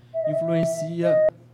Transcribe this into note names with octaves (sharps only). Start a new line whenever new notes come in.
E5
D#5
E5
D#5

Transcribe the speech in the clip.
influencia